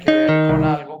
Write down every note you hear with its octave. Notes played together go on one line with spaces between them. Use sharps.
D#4
D#3
C2